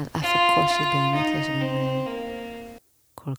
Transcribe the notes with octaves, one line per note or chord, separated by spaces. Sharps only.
F4
F4
D#4
C4
A#3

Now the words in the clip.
על אף הקושי, באמת יש גם uh, כל